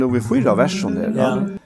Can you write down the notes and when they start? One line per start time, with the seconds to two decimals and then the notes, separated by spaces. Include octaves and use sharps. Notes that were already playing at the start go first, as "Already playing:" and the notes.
0.09 G#2
0.25 A#2
0.37 C3
0.49 F#3
0.60 F#3
0.73 G3
0.88 G#3
1.03 A3
1.20 G#3
1.35 G3